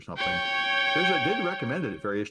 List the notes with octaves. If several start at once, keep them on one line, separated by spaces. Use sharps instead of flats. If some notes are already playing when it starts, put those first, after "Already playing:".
C#5 G5